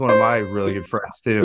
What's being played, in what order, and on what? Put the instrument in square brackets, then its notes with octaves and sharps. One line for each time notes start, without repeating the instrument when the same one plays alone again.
[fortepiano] C5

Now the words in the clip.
one of my really good friends too.